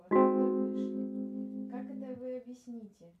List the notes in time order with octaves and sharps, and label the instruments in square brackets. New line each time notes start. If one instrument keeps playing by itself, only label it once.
[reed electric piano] G#3 C4 [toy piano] D#4 F#4